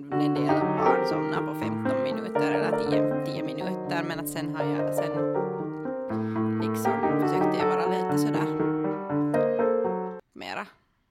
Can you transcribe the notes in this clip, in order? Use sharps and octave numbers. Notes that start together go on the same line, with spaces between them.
D3 F#4
D3
D#4 G4
F#3
A4
C4 G4 A#4
D#3
D#3
A2
C4
A3
D3 A#4 D5
A#4 D5
A3
A#4 D5
D3
C5 D#5
C4
D#3
F#3
D3
D3
D3
D3 A#4 D5
C5 D#5
D4
A#4 D5
D3
A4 C5
F#3 G4 A#4
D#3
C4
A2
A2
A3
A#3 G4 A#4
D#4 G4
D3
F#4 A4
F#3
D#4 G4
F#3 F#4 A4
F#3
D3
D#3
D#3
G3
D3
A#3 C5 D#5
A#3 A4 C5
F#3